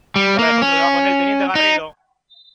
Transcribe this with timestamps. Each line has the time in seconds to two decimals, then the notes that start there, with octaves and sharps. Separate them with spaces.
0.16 G3
0.39 A#3
0.62 C#4
1.55 D#4